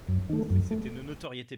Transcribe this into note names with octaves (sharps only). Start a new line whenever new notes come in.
F#2
D#3 A3
F#2
A3